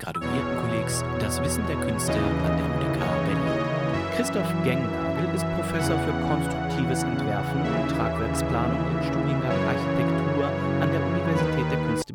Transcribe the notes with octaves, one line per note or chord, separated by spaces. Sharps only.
E2 B2 C#5
D#2 C#3 E3 D#5
C#5
D#5
F#2 E3 E5
E2 C#3 E3 F#5
D#2 C#3 E3 E5
F#2 C#3 E3 C#5
D#2 D#3 B4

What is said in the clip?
Graduiertenkollegs Das Wissen der Künste an der UDK Berlin. Christoph Gengnagel ist Professor für konstruktives Entwerfen und Tragwerksplanung im Studiengang Architektur an der Universität der Künste